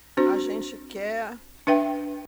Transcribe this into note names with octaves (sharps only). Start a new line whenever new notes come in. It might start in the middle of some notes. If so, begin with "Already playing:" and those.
C4 D4 F#4 C5
D4 B4 E5 G5